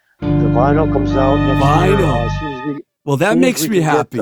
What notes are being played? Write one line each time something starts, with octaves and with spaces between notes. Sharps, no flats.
G1 D3 E3 F3 F4
D#5 A5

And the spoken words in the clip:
the vinyl comes out next vinyl. year. Uh, as soon as we, well, that makes me happy.